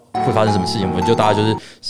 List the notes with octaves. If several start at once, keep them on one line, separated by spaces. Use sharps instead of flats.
A2 F#3 A3 F#5
G#5
D#3 F#3 A#3
A5
A#5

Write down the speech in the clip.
会发生什么事情，我们就大家就是